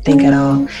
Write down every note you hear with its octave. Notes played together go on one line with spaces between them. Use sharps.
C#4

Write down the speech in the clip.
think at all